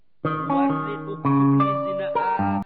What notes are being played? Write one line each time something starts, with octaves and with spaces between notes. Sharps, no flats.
D#3
C#4
D#3
C#3
D5
A#4
G2